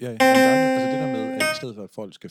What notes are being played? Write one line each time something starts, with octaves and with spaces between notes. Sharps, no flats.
C4
C4
D#4